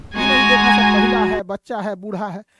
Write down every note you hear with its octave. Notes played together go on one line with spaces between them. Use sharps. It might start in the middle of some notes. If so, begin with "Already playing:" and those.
G#3 F#4 G#5 A#5